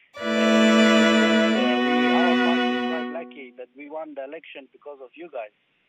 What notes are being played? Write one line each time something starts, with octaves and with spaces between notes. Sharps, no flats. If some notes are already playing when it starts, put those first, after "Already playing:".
A3 E4 B4 D5
B3 F#4 B4